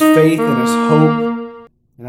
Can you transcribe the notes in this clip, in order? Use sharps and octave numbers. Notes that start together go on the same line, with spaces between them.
D#4
A#3